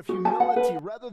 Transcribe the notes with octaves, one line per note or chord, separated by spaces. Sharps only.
F#4
A5
F#5
B4